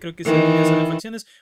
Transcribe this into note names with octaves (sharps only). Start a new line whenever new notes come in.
D#3 E3